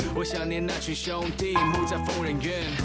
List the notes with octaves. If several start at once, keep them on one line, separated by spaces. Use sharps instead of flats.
G#5 C6